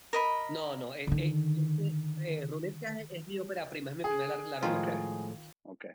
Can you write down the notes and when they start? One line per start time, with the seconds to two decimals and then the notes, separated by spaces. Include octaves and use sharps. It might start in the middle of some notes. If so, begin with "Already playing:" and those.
0.13 A#4 D#5 B5
1.07 D3 D#3
4.04 G#4
4.63 A2 D#3 F3 G#3 F4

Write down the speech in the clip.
No, no, es, es, es, Ruleta es mi ópera prima, es mi primer largometraje. Okay.